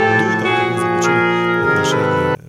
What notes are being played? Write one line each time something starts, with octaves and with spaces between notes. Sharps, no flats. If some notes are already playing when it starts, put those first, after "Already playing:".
Already playing: A2 F3 G4 A4
A#2 F3 F#4 G#4
F#4 G#4
G#4 A#4
C3 D#3 F#3 G#4 A#4
A4 B4